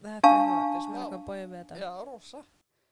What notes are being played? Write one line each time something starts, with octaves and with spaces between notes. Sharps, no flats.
D4 F5 A5 C#6